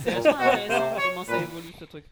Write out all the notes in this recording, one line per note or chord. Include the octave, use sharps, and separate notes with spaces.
A#2
B2 F#4
C3 C5
C#5
A#2 B4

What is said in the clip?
C'est vachement intéressant comment ça évolue ce truc.